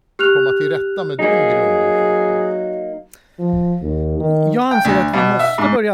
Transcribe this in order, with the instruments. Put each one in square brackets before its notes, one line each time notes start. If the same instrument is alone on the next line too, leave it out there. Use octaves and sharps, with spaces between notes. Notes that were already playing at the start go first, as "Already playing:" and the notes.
[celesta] G4 F6 F#6 F7
[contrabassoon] F#3 [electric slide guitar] A#3 D#4 [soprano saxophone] G#4
[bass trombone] F3
D#2
D#3
[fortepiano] G5
D2
B2
E5
G#2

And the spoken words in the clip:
komma till rätta med de grundorsakerna? Jag anser att vi måste börja